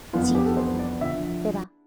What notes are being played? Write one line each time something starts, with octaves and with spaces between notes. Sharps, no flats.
F2 E3 B3 D4 F4
G4
A4
C5
D5
D3 F3 E5